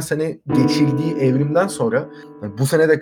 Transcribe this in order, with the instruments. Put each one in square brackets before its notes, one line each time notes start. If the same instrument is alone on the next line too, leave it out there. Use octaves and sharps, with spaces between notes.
[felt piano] D3 D#3 B3